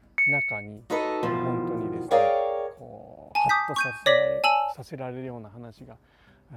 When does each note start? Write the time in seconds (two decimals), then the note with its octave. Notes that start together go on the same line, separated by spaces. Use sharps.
0.18 C#7
0.90 D#4 F#4 A4 B4 D#5
1.23 E2 B2 D#3 F3
2.11 G#4 A#4 C#5 D5 F5 G5
3.35 G#5 A5
3.49 D6 D#6 G6 B6
3.76 C#6 G6 D#7
4.06 C#5 D5 D6 A#6 B6 F#7
4.44 G#5 A5 E6 F#7